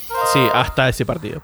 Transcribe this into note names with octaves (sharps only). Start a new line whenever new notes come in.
A#4 C5 D#5 F5